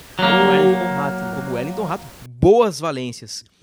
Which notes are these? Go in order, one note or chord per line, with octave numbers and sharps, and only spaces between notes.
F#3 A#3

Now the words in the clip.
Como O- o Wellington Rato, né? Como o Wellington Rato, boas valências.